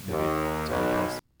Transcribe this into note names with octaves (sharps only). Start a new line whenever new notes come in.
D#2
B1